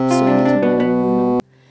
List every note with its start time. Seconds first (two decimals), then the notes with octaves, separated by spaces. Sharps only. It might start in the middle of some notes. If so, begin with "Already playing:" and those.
Already playing: C3
0.11 F4
0.27 D4
0.45 D4
0.62 B2 B3
0.80 B3